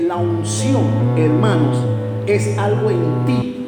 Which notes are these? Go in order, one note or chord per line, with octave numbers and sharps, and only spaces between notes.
G#2
A2
B2
A2
A2
B2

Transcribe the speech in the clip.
la unción, hermanos, es algo en ti